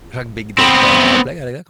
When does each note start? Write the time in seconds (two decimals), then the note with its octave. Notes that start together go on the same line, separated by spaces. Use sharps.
0.59 B3 C4